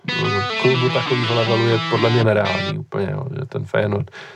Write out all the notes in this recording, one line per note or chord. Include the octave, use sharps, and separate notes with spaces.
B3
B3
A3
E3
E3
D3
E3
G3
E3
D3
G3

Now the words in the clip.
klubu takového levelu je podle mě nereálný úplně, jo, že ten Feyenoord